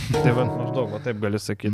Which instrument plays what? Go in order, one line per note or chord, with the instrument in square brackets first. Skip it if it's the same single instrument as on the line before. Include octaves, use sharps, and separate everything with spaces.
[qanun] D3 [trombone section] F#3 D#4 E4 [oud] A#4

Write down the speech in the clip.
tai va, maždaug, va, taip gali sakyti.